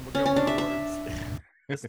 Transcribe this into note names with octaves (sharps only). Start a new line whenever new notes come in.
C#4
C#4
D4
E5
E5